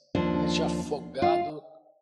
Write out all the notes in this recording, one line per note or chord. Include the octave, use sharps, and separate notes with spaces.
D#2 F3 D4
F4